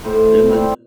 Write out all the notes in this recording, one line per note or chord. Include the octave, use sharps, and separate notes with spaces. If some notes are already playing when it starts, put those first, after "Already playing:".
A2 C5
G3 C4